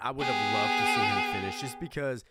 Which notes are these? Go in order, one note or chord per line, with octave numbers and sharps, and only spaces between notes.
B3 G4 G#4